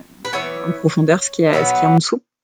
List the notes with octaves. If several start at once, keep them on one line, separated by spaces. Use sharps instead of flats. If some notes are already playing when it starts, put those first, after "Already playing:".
B4
E3 B3 C#5
B2 F#3 B3 B4